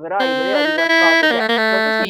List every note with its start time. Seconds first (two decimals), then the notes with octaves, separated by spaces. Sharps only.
0.19 C4
0.54 D4
0.66 D#4
0.78 E4
0.89 E4
1.23 D#4
1.31 A#3
1.40 A3
1.49 A#3
1.58 A3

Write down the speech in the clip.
però gli poteva di qualcosa. Cioè soprattutto sì.